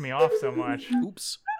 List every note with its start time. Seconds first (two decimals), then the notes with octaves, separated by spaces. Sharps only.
0.19 B4
0.31 A4
0.43 G#4
0.55 E4
0.66 C#4
0.89 B3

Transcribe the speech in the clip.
me off so much. Oops.